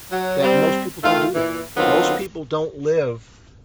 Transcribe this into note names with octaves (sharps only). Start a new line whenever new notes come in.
F#3
G3 C4
D#3 A3 F4
A#2 E3
D3 D#3 F#3 B3 C4 F4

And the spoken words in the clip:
that most people don't do that. Most people don't live